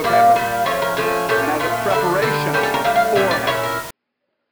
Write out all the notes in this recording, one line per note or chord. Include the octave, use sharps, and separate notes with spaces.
A#2 G3 A#3 D5
A#2 G3 A#3
F3 A3 C#4 C#5
A#4
F3 A3 C#4 A4
A#2 A3 C#4 G4
A#2 A3 C#4 F4
D3 G3 D4 E4
D3 G3 D4 A4
A2 G3 A#3 C#4 G4
A4
A#4
A2 G3 F5
F5
A#2 G3 C#4 E5
D5
A#2 G3 C#4 E4 C#5
A#4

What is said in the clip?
of heaven and as a preparation for heaven.